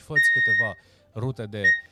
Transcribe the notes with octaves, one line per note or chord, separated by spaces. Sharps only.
A#6
A#6